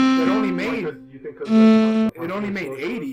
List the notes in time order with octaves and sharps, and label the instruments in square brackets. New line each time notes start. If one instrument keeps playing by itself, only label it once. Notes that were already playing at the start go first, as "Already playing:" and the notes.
Already playing: [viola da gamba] C4
A3